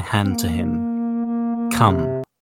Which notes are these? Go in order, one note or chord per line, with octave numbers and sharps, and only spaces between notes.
C4
A#3
A#3
A#3
C3